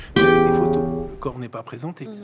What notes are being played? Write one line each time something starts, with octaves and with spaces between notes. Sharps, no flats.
E2 C#3 G4 G5